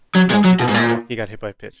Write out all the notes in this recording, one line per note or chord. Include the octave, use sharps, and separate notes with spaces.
F#3
G#3
F#3
B2
G#2
A#2